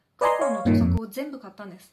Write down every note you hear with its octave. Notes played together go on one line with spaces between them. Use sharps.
B4 D5 D#5 G#5 A#5 C6
C#5 F5
G2 A#2 D#3
F2